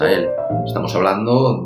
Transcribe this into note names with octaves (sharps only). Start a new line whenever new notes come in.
A#4
C5
D5
E5
A#1 A2 E3 G3 F5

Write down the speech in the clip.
a él. Estamos hablando